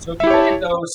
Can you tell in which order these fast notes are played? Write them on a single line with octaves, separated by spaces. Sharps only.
E5 E4 G4 C#5 A5